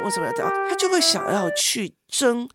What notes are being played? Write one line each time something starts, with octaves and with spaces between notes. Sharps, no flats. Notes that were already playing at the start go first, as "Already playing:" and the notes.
Already playing: A#4
G4
F#4
E4
G4
D5